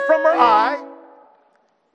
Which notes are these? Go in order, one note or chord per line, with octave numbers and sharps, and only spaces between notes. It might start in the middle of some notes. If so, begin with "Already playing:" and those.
Already playing: C#5
C#4 E4 B4